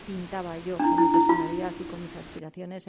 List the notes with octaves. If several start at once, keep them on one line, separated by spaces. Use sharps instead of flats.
D4
E4
E4
E4
F4